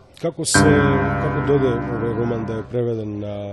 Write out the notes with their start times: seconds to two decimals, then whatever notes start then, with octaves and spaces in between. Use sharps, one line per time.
0.54 C#2 G2 G6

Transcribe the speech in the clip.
како се како дојде овој роман да е преведен на